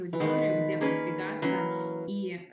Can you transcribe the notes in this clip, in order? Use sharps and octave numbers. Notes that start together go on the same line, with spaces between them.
E3
B2 D#3 G#3 B3
A#3 C#4 G#4 B4
E3 F#3 A#3 C#4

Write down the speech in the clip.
аудиторию, где продвигаться и